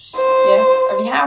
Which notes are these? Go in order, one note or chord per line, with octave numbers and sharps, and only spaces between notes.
C5